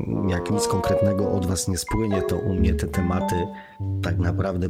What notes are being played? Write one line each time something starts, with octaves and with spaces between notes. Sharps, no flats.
F2
A#3
C#5
B3
B5 C7
F#4 G#4 E5 G5
D2
G3 C6 F#6 A6
G3 A5
G2